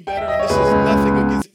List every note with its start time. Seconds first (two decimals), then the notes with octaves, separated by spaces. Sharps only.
0.07 G5
0.17 E5
0.28 D#5
0.39 C#5
0.50 C#2 G#4 B4
0.70 C#2
0.90 C#2
1.10 B3